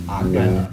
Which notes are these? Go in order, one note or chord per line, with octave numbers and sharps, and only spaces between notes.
F#2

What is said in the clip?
Ada.